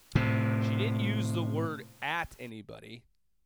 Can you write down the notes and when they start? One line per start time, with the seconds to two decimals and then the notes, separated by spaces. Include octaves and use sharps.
0.15 A2 C3